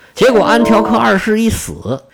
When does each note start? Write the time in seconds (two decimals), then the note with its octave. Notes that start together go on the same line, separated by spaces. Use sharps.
0.17 B4 E5
0.31 A#3 D4 D5 F#5
0.44 D5
0.56 E4 A4 D5 E5 A#5 C6
0.84 D5 F#5 A#5